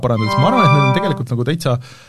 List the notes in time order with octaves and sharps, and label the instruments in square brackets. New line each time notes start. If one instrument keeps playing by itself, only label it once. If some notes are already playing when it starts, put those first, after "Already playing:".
[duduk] G3 [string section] C6
[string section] D6